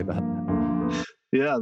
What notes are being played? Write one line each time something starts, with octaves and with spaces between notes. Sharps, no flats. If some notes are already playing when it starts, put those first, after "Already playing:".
Already playing: G2 D3 F3
A#3
D2 D3 F3 A#3
B3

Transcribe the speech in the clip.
about that. Yeah,